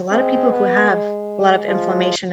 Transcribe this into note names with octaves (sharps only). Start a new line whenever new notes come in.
G#3 C4
B3
G#3
F3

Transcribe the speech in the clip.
a lot of people who have a lot of inflammation